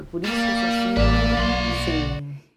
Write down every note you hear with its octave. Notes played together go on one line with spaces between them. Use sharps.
G3 A#3
A1 B4 D5 E5
B1 F#4 C6